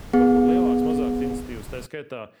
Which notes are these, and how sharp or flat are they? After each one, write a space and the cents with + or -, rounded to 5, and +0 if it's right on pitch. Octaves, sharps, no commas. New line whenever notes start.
B3 +10 G#4 -10 F#5 -45